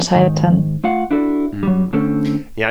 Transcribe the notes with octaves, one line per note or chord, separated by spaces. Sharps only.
G#2 D#3
A3 F4 F5 F#5
D4 E4 F#4 A4 B4 D5
F#3 G3
D3 A3 C4 C#4 A4